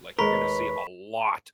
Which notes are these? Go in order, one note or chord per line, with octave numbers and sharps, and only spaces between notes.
D#2 G#3 A#4 B4 B5 C#6 B6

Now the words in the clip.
Like you're going to see a lot